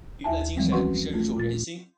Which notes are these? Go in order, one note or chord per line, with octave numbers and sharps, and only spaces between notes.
D#2 E4 E5 G#5 A5
E3 F3 G3 G#3 C4
C#4 F#4 B4 F#5 C6 C#6
A3 F4
A#2 F4 A6